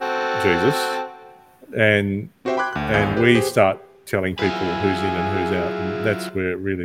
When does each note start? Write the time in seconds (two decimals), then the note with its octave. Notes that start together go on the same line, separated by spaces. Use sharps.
0.02 C4 F#4 A4
2.45 C4 F#4 G4 C5 E5 G5
2.57 G5 B5 C6 D6 F#6 G#6
2.73 D2 F#6
2.94 G#1 E2 A2 F5 G#5 G6
3.17 G4 B4
3.35 G4 G#4 C5
4.39 F#3 E4 F4 G#4 B4 G#5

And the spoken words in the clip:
Jesus, and and we start telling people who's in and who's out, and that's where it really